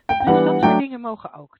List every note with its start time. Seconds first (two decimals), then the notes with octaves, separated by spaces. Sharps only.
0.09 G5
0.20 G5
0.27 E3 G3 B3 D4 F#5
0.63 F#3 A3 D4 G5